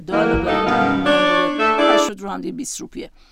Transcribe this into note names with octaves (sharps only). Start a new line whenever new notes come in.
E3 F#3 G3 A#3
D2 D#3 D#4 A4 D#5 F5
F#2 B2 D#3 B3 F5
D4 C#5 D5
A3 A4 E5
D4 E4 G#4 D5